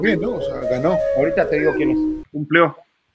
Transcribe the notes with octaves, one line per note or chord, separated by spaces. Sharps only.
D#4
G#4
B4
C#5
D#5
C#5
B4
G#4
B4
F#4
D#4